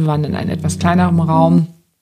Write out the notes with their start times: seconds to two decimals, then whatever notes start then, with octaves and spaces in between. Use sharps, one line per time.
0.14 F#2
0.31 F#3
0.49 D#3
0.65 F#2
0.82 F#2
0.99 F#3
1.16 E3
1.33 C4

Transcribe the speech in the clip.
Wir waren in einem etwas kleineren Raum.